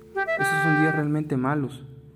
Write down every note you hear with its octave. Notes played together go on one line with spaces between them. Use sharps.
G4
E5
G4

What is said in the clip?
Esos son días realmente malos.